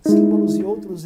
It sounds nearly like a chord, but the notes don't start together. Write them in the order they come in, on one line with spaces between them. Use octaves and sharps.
D#4 G#3 E4